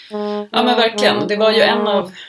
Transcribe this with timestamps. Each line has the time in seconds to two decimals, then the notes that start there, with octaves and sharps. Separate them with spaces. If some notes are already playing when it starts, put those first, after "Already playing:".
0.12 G#3
0.54 A3
0.95 G#3
1.35 G#3